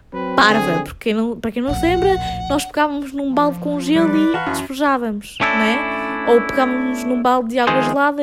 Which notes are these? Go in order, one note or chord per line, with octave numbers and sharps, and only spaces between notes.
F#3 C4 B4
D3 G#4 G#5
D1 A#1 F#5
F3
G3 B4 D5
E3 B4 F5 F#5 A5 A#5 C#6
F#2
A3 C#4 D4 E4 A4
D#3 F3 G#3 A3 G#4 C5